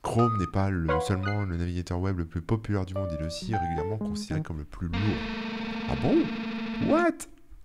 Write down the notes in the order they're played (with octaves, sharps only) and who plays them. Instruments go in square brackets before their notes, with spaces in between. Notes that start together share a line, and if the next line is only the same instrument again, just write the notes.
[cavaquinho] D#6
[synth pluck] B4 C#5 F5 F#5 B5 C6
D#6 F#6 C7
[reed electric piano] D5
F#3
G5
A4
G#3
D#3
[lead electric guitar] A3 A#3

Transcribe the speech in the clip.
Chrome n'est pas le, seulement le navigateur web le plus populaire du monde, il est aussi régulièrement considéré comme le plus lourd. Ah bon? What?